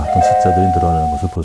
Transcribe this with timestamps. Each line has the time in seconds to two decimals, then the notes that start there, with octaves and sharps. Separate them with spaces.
0.04 D#5 F5 F#5
0.21 C5 D#5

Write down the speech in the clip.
하여튼 숫자들이 늘어나는 것을 볼